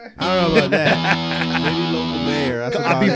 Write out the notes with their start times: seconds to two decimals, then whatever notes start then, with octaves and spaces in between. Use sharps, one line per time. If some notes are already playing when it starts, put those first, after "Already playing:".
0.21 F#3 C#4
0.85 E2 E3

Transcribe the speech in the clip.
I don't know about that. Maybe local mayor. That's I'll be it.